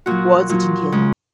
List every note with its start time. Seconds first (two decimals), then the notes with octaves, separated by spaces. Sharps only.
0.06 A#2 F#3 F#4
0.49 A#2 F#3
0.92 C#3 G#3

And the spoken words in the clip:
：“我儿子今天